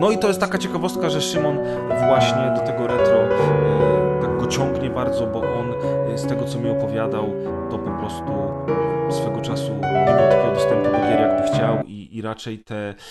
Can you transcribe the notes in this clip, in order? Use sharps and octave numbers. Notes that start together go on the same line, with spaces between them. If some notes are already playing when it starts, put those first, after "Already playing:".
Already playing: F#3 F#5
F#3
B3
F#3
B2 D5
B3
E5
F#5
A#2 E5
A#3
B4
G3 C#5
B4
D2 A#4
F#3 B4
E2
C#4
C#4
C#3 B4
C#3
C#4
C#4
G3
E2
E3
C#3
E3 A#4
C#3
C#3
F#5
G3 E5
D5
C#5
G3 B4
C#5
D4
D5
G5
F#5
C#4 E5
C#2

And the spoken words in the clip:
No i to jest taka ciekawostka, że Szymon właśnie do tego retro y, tak go ciągnie bardzo, bo on y, z tego co mi opowiadał, to po prostu y, swego czasu nie miał takiego dostępu do gier jakby chciał i, i raczej te,